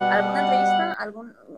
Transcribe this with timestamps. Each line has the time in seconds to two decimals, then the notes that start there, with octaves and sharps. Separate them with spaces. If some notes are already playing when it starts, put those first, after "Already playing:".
Already playing: B2 G3 F#5
0.33 F#5